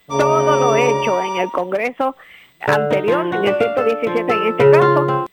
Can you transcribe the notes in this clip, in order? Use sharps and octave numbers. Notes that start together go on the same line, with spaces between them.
D2 C#3 A#5 D6
D3
D#4
F3
F#4
D4
F5
A4
F3
A4
C#3
F4
C4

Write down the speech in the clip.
Todo lo hecho en el Congreso anterior, en el 117 en este caso,